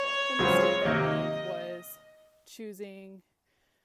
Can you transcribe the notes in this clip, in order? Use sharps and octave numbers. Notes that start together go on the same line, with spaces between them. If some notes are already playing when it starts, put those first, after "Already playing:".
Already playing: C#5
C#2 C#3 F#3 C4 F4
C3 D#3 A#3 D#5